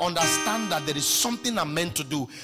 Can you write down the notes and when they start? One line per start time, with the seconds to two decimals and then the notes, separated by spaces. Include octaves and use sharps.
0.21 D#4 G4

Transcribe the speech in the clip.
understand that there is something I'm meant to do.